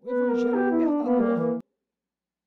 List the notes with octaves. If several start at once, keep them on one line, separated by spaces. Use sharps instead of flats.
B3 B4
A#4
G4
E4
D4
A#3 B3
G3 A#3
E3 A#3